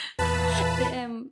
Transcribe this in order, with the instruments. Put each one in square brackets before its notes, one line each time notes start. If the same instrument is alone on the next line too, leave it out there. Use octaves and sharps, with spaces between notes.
[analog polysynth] E2 A#2 E3 [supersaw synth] B4 A5 B5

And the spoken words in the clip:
Det er